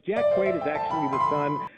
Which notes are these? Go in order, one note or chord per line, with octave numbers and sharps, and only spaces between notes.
D5
C5
E5
G5
A5
B5
C6
B5